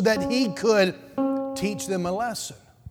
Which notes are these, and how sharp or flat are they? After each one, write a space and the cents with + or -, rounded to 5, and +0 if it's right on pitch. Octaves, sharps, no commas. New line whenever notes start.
C#4 -5
C#4 -45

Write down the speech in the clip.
that he could teach them a lesson.